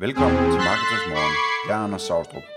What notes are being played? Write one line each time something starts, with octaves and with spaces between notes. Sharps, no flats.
E2 C4 G#4
C6 E6 F#6 A6 B6
B5 C#6 D6 G#6 C7